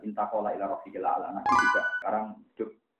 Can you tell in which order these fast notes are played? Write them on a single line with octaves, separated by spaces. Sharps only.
G#5 C6 D6 B5 F#6